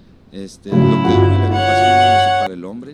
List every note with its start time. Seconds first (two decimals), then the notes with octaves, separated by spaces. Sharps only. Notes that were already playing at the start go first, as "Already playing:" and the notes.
0.71 A2 C#3 F#3 E4
1.04 G1 F4 F#4
1.53 C#5 F#5